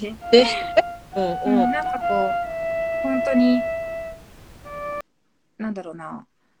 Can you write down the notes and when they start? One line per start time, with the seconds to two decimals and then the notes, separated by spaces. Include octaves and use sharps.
0.24 F5
1.14 F#5
1.58 F#5
2.02 F5
2.47 E5
4.69 D5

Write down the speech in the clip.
で、うんううんん、なんかこう本当になんだろうな。